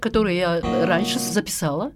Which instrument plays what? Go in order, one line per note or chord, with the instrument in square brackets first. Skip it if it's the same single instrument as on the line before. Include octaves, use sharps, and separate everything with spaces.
[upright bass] D3 F3
[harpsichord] A#2 F#3 D#4 [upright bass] C#3 G3